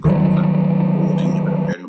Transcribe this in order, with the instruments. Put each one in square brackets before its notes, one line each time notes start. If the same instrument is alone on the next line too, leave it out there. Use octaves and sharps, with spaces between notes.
[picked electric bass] D#3 E3 F#3 G3